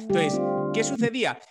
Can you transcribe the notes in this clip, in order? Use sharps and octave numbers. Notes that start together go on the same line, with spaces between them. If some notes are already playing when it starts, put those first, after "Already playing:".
Already playing: A3
D3 G3 G4
C4 F4
D3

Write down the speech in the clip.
Entonces, ¿Qué sucedía?